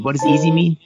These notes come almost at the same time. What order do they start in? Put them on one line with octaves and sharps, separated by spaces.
A5 C5 D#4 A#4